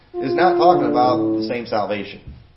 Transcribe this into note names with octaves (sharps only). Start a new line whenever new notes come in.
F4
D3
A2